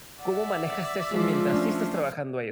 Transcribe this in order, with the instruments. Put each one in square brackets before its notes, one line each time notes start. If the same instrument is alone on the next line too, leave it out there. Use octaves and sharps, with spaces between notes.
[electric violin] D5 E5 [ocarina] F#5
[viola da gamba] F3 [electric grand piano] G#3 [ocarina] F4
[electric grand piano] A3 C#4 D4